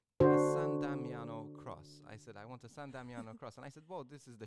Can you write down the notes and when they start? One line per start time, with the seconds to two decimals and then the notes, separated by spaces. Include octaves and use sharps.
0.20 D3 D4 F#4 C5